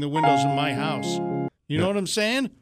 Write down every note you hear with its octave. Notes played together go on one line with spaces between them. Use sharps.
A#5
C#3 F5 G#5
C#3
G#3
F3
C#3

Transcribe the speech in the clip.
the windows in my house. You know what I'm saying?